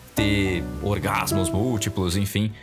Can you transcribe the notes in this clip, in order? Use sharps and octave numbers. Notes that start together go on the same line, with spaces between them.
C#2 D4
B2 F#3 B3
C#2
C#3 F#3
D3 E4
G3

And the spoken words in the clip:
ter orgasmos múltiplos, enfim.